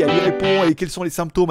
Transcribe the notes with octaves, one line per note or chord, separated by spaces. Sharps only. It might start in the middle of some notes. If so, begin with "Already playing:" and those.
Already playing: B3 D4
E3 G4
G4
D3 G4